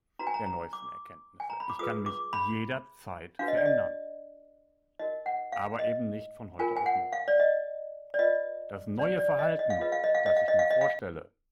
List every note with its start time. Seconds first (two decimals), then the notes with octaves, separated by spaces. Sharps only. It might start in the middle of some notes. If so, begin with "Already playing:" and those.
0.19 D#4 F#4 B4 A#5
0.27 G#5
0.34 A#5
0.46 A#5
0.73 D6
1.40 G#5
1.50 A#5
1.60 B5
1.70 D6
1.79 F4 G#4 B4 D#6
2.06 D6
2.33 B5
3.39 D4 F#4 B4 F5
3.48 D#5
3.57 D5
3.66 D#5
4.99 D#4 F#4 A#4 D#5
5.26 F#5
5.52 F5
5.79 D#5
6.59 F4 A#4 G#5
6.77 G#5
6.86 F#5
7.13 F5
7.28 D5
7.40 D#5
8.14 D5
8.19 F4 B4 D#5
8.99 D5
9.19 D5
9.39 D#5
9.59 D#5
9.70 F5
9.79 F4 G#4 B4 D#5
9.92 F5
10.04 D#5
10.15 F5
10.26 D#5
10.36 F5
10.48 D#5
10.59 F5
10.71 D#5
10.81 F5